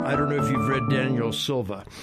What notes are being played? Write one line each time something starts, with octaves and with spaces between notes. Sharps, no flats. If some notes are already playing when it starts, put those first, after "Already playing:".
Already playing: E3 B3 D4
E6
D3 A3 C#4 E6
D6
D6
D3 A3 C#4